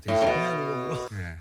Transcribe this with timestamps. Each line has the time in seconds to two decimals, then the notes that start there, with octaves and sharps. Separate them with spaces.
0.08 A2
0.21 C#3
0.27 B2